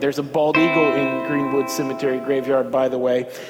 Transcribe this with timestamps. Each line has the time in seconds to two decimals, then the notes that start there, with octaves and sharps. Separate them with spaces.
0.55 C4 E4 C5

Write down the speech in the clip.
There's a bald eagle in Greenwood Cemetery graveyard, by the way.